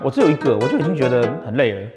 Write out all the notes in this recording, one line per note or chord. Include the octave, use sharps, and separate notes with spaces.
G3 A4
A#3 D#4
G3 B4
A#3 D#4
F3 C#5
G#3 B3 E4 G#4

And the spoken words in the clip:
我只有一个，我就已经觉得很累了。